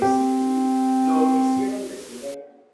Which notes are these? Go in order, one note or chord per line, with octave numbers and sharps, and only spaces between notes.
C4 G4